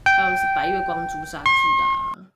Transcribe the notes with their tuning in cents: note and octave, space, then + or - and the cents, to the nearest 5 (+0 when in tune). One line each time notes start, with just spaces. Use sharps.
G5 -10
C6 +45